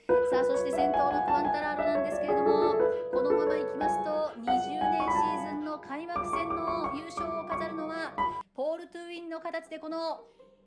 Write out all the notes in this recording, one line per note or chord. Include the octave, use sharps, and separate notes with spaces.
B4
B4
C#5
E5
F#5
G#5
G#5
A5
G#5
G#5
E5
C#5
D5
G#4
A4
A4
B4
B4
A4
C#5
G#5
F#5
G#5
C#6
B5
A5
D6
C#6
D6
C#6
C#6
D6
C#6
B5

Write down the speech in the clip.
さあ、そして先頭のクワンタラーロなんですけれども、このまま行きますと、20年シーズンの開幕戦の優勝を飾るのは、ポール・トゥーウィンの形でこの、